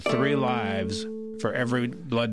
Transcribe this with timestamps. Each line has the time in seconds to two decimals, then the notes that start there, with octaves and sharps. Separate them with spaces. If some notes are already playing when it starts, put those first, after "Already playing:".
0.06 A3 D5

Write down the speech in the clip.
three lives for every blood